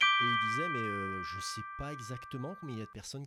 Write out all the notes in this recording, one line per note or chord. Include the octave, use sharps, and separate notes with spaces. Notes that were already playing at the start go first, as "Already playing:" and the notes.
D6 G6 B6 D7 G7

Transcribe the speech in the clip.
et il disait Mais euh, je sais pas exactement combien il y a de personnes